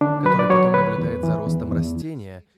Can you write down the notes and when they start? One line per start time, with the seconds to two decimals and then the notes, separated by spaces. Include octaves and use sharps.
0.01 D3 D4
0.25 F#3 B4
0.39 D5
0.50 F#3 C#5
0.74 D2 B4
0.98 E2
1.23 E3
1.47 E2
1.72 E2